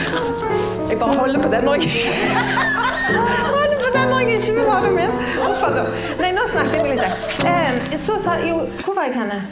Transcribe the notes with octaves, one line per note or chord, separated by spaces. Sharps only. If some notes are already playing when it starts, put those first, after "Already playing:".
Already playing: F2 C#3 E3 A3
B4
A#4
A4
A2 F#3 A3 G#4
D#4
C#4
G2 D3 G3 C4
A#3
B3
A#3
C3 F3 G#3
G#2 D#3 F#3 A3
B2 G#3 B3
C#4
C4
B3
E2 C3 D#3 F#3 A#3
B3
C4
A2 F3 A3
A2 F#3 A3
C3 E3 G3 C#4
A#2 G3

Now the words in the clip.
Jeg bare holder på den når jeg holder på den når jeg ikke vil ha det med. Nei, nå snakket jeg litt. Eh, så sa jo, Hvor var jeg henne?